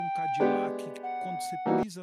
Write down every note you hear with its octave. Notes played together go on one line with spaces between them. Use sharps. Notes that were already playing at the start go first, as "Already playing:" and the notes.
Already playing: G5
G#3 B3 D4 G4
F#5
E3 G3 A#3 D#4 F#4